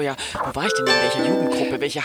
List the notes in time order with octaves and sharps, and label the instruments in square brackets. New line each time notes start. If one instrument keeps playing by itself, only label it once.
[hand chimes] A4 C5 [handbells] E6 F#6
[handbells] G4 [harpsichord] D5 G5 A5
[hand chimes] C4 B4 D#5 [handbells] D4 E4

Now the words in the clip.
ja, wo war ich denn in welcher Jugendgruppe? Welche